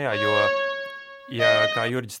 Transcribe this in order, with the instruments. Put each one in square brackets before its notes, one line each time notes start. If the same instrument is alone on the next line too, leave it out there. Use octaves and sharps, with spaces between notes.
[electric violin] C#5
D#5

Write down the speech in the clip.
jā, jo Ja, kā Jurģis